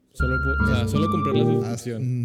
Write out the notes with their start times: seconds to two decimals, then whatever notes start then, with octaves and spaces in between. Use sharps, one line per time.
0.20 C#2 F6
0.60 G2 A3
0.95 G#3 D6
1.32 A#2 G4